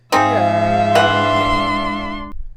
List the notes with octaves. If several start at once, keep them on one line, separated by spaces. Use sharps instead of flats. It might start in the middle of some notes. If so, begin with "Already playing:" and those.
G#2 C4 D#4 G#4 E5 F5
E3 D4 F#5 C6